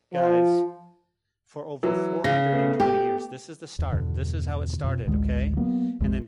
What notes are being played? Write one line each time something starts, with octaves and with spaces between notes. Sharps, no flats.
F3
E3 F#3
C#3 A#6
A3 B3
G4
E2
E2 G2 B2 D3
F2 B2
A1 D2 D3 G#3
F#3 A#3 B3
A#1 F2 F3 G#3